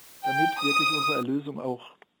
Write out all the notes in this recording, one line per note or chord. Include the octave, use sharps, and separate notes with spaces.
G5
D#6